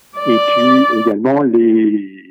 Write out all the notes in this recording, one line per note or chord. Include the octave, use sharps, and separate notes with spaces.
D5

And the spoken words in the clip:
et puis également les,